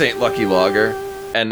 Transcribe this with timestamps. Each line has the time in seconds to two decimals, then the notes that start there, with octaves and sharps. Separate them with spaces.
0.12 G4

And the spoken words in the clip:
ain't Lucky Lager," and